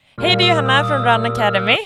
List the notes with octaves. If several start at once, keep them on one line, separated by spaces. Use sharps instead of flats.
A#2 G3 A#3 F6
E6
D#6
D#6
E6
F6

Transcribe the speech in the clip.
Hej, det är Johanna från Run Academy.